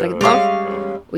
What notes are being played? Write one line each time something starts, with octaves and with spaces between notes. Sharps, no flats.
G3 G#3 C#4 F5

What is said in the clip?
er ekkert mál. Já, já. og